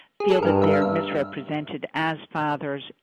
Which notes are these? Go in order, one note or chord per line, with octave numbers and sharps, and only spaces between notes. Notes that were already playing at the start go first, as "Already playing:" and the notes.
G#4
A4
G2 A#4
E5
F5
E5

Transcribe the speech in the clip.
feel that they're misrepresented as fathers